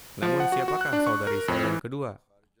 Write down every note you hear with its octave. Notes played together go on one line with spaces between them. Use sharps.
F3
F#5
F#4
F#4
F#6
D4
C#6
A#4
F2
E3